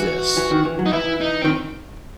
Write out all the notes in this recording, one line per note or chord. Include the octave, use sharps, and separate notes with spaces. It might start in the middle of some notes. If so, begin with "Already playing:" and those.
Already playing: E3 F#4
E3
D#3
E3
F#3
D#4
E3 E4
D#4
C4
D#3